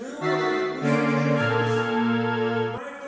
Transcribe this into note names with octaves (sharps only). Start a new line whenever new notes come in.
D#3 F#4 E5 A6 B6 C7
D3 A#3 C#4 D5 C6 D7
A#2 A#3 A4 F6 G#6